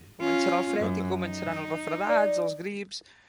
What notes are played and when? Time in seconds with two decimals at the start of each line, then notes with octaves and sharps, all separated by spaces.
0.21 C#4 F4
0.79 F#2
1.20 D#4
2.09 D5